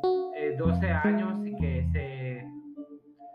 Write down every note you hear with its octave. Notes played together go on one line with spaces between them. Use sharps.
F#4
F2
G#3
E2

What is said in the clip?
12 eh, años y que se...